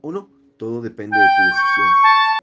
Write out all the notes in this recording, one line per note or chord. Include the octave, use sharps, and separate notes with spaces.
G5 G6
C#6
A5